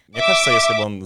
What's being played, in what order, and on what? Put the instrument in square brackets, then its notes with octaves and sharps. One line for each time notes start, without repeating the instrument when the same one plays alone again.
[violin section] E5 D6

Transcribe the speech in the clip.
Мне кажется, если бы он